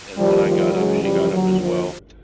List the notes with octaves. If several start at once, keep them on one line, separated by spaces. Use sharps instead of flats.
D#2 D#3 F3 G3
F3 G3
F#2 C#3 E3 F#3 G#3
F3 G3
D#2 D3 F3 F#3
F3